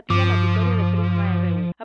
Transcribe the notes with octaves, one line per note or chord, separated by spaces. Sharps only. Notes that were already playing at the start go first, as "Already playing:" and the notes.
G2 F3 D6